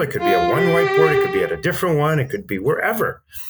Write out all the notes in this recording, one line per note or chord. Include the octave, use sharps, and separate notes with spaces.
F4
G4